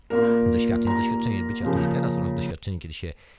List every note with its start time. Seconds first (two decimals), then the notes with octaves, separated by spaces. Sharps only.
0.10 A#2 A#3 F4 A#4
0.87 A#5
1.63 C#3 F3 A#3